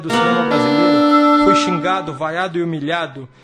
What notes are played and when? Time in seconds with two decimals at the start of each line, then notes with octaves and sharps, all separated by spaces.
0.10 A#3 B3 A#4
0.51 D4 E6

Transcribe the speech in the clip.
do cinema brasileiro, foi xingado, vaiado e humilhado.